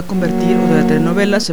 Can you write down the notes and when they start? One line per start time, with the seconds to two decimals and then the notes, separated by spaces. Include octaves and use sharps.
0.14 F#3 A#3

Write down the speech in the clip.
a convertir, o de la telenovela, se